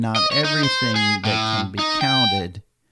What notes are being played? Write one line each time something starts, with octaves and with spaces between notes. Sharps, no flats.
D#5
C#5
D#4
C5
G#4
A2
D#4
G5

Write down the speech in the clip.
not everything that can be counted